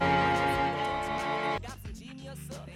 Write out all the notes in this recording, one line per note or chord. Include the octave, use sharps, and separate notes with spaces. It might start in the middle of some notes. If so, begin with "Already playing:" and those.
Already playing: F2 C#3 F3 A#3 C#4
D3 F3 A3 C#4